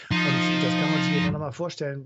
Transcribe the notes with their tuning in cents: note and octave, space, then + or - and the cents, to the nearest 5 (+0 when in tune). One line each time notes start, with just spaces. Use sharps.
F3 +5 D#4 +0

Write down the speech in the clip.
Und das kann man sich eben auch nochmal vorstellen.